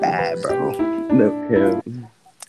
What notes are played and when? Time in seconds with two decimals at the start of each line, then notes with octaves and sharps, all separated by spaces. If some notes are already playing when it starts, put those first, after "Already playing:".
Already playing: G4
0.18 B4
0.49 G4
0.79 E4
1.10 D4
1.56 E4
1.63 F4